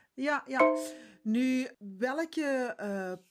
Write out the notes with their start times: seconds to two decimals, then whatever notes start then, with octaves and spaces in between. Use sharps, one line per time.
0.59 D#4 C5 E5 C6 C#7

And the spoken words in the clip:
Ja, ja. Nu, welke, uh,